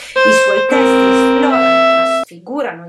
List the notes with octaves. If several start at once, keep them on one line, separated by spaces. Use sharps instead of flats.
C5
C4 A#4
E5